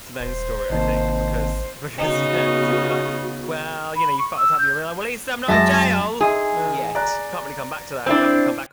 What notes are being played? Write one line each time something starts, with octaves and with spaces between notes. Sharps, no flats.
D#1 C5
G#1 C3 D#3 A#3 D#5 A5
C#3 B3 D#4 F#4
B5
C#6
E6
G6
F#2 G#3 D#5 E5 A5
D#4 G#4 E5 C6
D5 A#5 F#6
C4 D4 E4 C5